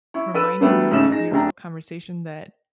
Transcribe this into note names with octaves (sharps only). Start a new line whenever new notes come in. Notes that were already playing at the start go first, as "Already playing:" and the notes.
E4 C#6
A4 B4 B5 E6 D#7
F#3 G3 A3 B3 D4
G#2 C#3 A3 C#4 D#6 E7
D#4 G#4 A#6
F1 A3 D4 G4 A#5